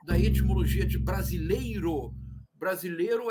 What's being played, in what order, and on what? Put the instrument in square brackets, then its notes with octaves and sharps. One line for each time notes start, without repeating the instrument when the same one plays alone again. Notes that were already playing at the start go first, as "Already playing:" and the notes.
[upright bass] C2 A2